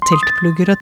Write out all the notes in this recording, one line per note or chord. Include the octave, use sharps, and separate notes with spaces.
C6
D#6
A6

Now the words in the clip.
teltplugger og